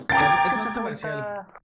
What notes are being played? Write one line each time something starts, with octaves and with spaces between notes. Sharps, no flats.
G5 A#5 D6 G#6 A6